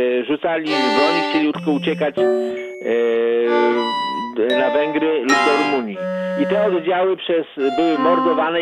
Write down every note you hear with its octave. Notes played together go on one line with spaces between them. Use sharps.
D4 G4
F3
A#3 F#4 D5
C#7
D4 A4
B5
D4 D5
B2 G3 F5 G#5 C6 E6 A#6
F#3
F5
C4